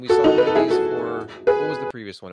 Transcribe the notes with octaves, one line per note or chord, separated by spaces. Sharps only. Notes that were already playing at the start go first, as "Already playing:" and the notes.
F#4 A4
D#4 F#4
B4
A4
E4 G#4
F#4 A4
G#4 B4